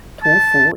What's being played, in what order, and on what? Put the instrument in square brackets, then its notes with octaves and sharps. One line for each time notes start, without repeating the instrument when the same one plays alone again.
[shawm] A5